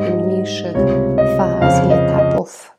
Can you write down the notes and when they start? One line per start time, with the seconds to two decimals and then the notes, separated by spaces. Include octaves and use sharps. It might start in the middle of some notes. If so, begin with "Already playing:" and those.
Already playing: G#2 G3 D#5
0.74 C#2 C3 G3 C#5
1.18 D#5
1.61 F2 C#3 F3 F5
1.90 D#5
2.18 D#5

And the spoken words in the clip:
i mniejszych faz i etapów,